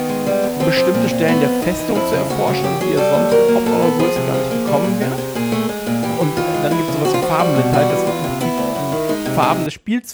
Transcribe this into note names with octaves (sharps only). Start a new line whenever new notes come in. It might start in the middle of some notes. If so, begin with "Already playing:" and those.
Already playing: D#3 B3
G#3
G3
E2
F3 C4
F3
A#2 C4
A#2
A3 B3
F2
E3 D#4
E3
F2 E4
C#3
D2 F#4
C#3
F#2 G4
F#3 G#4
G3 A4
D#2
F#3 A#4
A#3
A#2 A4
B3
F3 G#4
C3
F3
A#3
G3
A#2
C3
C3
A#2 G#4
A3
G#3
A#2
E3 G4
E3
D#3 F4
G#3
E3 E4
C#3
F3 F#4
F4
F3 F#4
G3 F#4
B2
G3 F#4
E3
E2 F4
C3
B3 E4
D2
F#2
D#3
G#3 D#4
C3
G#3 D#4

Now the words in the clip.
bestimmte Stellen der Festung zu erforschen, an die ihr sonst ob eurer Größe gar nicht gekommen wärt. Und äh, dann gibt es sowas wie Farbenblindheit, das im Prinzip die Farben des Spiels